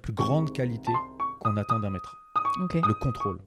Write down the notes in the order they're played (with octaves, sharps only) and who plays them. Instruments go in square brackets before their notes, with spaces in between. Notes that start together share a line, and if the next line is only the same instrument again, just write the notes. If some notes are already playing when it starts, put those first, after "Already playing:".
[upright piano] C2 C3 D#3 G#3 C#6
A5
C6
C#6
D#6
D#6
D#6
C#6
D#6
C#6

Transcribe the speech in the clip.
plus grande qualité qu'on attend d'un maître le contrôle.